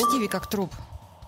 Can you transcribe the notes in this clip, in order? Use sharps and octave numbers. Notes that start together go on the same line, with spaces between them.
D6